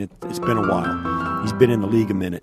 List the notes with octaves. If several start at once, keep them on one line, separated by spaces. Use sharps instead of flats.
F3
F3 C#6 E6
E6
A#2 D6 F6
F2 E6 G6
E3 C#6 E6
F6
G3 C#6 E6
G3
G3
A#2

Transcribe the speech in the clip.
it, it's been a while. He's been in the league a minute.